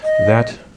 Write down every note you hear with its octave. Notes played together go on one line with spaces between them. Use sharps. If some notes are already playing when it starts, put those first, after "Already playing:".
D#5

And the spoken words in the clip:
that